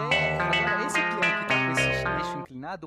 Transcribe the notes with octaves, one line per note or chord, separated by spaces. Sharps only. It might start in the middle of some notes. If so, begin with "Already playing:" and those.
Already playing: D3
D#2 E5 F#5
F3
E5 F#5
G#3
F3 D#5 F5
G#3 D5 E5
C3 C#5 D#5
C2 C#5 D#5
F3